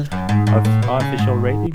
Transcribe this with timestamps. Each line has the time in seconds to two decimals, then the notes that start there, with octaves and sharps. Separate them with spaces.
0.12 F#2
0.29 G#2
0.47 G#2
0.65 A2
0.82 B2
1.00 C#3
1.18 G#2